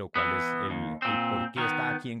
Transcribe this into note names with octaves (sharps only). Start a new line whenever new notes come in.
E3 B3
D#2
A#2 C4
D#3 B3